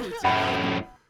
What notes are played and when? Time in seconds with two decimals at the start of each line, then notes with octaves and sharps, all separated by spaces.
0.24 F#2 A2 F#5 G5 B5